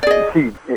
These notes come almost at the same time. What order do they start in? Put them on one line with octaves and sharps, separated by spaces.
D5 G#4 D#5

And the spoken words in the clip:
Sí,